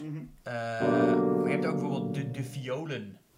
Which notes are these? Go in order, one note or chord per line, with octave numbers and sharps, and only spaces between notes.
B2 D3 F#3 G3 A#3